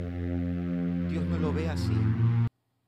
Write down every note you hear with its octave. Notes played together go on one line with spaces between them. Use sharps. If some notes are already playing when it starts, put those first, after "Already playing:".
Already playing: F2
F2
E2
F2
A2
A#2